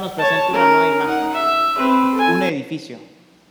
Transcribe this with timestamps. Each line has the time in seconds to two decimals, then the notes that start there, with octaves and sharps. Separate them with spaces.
0.19 C#5 A5
0.51 C#4 A#4
1.04 D#4 F#5
1.33 E5
1.78 C4 B4
2.14 A4 G#5